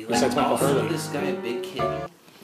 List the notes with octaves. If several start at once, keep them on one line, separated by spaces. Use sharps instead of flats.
G1 G#3 B3 F#5 G#5
E6 F7
G#2 D#3 F3
F#3 G3
D2 C#5 E5 F5 D6